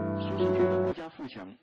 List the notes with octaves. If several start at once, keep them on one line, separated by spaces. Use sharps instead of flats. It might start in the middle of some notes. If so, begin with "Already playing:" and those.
Already playing: G2 E3 A3 E4
F#3
F#3